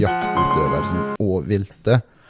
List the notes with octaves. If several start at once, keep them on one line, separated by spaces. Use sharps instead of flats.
F3 F#5
G#3 F#5
C#3 C6
G#3 C6
G#3
G#3
G#3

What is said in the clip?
jaktutøvelsen og viltet,